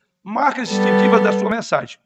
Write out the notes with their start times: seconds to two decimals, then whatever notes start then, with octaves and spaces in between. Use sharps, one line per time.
0.69 G3 B3 A4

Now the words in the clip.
marcas distintivas da sua mensagem.